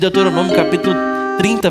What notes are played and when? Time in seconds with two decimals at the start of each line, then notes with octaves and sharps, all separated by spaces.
0.14 C4 G4
0.32 F4
0.49 D#4 F4 G#4 D#5
0.67 G4
0.84 C4 G4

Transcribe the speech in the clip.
Deuteronômio, capítulo 30,